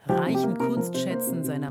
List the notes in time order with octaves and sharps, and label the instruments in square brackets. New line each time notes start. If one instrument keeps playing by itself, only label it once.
[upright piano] F3 G4
C3
G4
A#3
C3 A#4
F3 A#4
C3 C5
A#3 C5
C3
C3